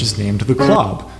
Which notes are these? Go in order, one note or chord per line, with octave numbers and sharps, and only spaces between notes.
C#3 C#4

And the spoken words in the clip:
is named the Klobb,